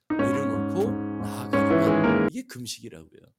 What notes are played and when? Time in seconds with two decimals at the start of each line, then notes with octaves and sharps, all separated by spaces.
0.10 D#4
0.18 G#2 C#4
0.53 G#2
0.86 G#2
1.20 G#2
1.53 G#2 C#4
1.70 E3 E4
1.87 D#3 G#3 G#4
2.04 A#3 A#4